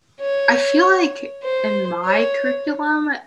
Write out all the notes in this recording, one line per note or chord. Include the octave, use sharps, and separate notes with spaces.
C#5
C5
C#5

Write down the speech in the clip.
I feel like in my curriculum,